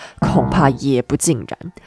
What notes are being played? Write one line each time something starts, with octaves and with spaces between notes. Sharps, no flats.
C2